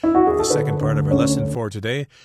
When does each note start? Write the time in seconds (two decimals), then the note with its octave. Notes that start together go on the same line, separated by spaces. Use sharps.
0.03 E4
0.15 F#4
0.27 G#4
0.39 A4
0.50 D3 B4
0.81 D2
1.11 D2 C#4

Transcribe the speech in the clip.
of the second part of our lesson for today.